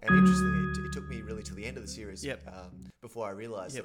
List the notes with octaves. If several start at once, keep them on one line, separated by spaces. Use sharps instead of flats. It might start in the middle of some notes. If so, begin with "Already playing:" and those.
D2 F#3 D#6 G#6